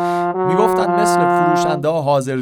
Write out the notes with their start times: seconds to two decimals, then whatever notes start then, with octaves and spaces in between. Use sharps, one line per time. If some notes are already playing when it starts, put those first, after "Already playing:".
Already playing: F3
0.34 F#3
0.85 F3